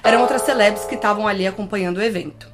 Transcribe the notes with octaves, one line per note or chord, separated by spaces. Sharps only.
G#4 A4 C5 D5 E5 F#5